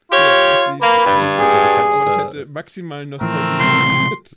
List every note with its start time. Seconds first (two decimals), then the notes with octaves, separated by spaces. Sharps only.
0.12 F4 G4 C#5
0.82 A#3 B4
1.05 G2
1.39 G#4
3.21 A2 E3 F3 A3 C4 A#4
3.60 C#2 C3 C6